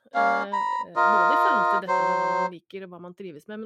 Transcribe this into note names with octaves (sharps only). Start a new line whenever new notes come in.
A#3 C#4 F5
A#5 B5
F4 A#4 D#5
F#3 C5